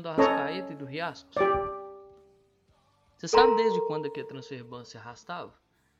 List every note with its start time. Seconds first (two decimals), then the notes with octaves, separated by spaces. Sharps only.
0.18 C#4 A4 C#5 D#5 A#5
1.37 G4 D5
3.33 A4 A#4 F5 A#5 C6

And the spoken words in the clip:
do Arrascaeta e do Riascos. Você sabe desde quando que a transfer ban se arrastava?